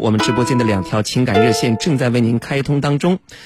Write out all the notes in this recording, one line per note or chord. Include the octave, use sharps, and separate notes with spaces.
D#4 E4 B4 B5
A4 A#4 F5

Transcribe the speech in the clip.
我们直播间的两条情感热线正在为您开通当中，